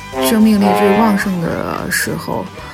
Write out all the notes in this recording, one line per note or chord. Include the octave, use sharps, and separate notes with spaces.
C3
G#2